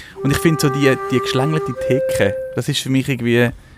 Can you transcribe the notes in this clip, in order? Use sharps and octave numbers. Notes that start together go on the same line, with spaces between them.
G4
C5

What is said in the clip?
Und ich finde so die, die geschlängelte Theke, das ist für mich irgendwie